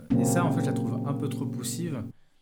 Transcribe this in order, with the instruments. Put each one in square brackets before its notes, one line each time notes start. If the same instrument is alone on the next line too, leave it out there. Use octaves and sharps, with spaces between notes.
[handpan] A#2 C#3 F#3 A#3 C4 C#4